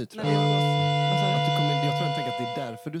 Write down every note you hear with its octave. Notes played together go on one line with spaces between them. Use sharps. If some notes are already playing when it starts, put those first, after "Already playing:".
D3 B4 F5